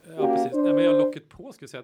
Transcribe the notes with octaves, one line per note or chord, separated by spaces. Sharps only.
A#3 C#4 F#4 G4
D4 C5